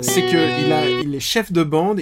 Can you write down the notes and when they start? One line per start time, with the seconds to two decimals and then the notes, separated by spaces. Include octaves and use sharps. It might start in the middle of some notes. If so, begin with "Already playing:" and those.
Already playing: B2
0.09 G4
0.17 F#4
0.42 B2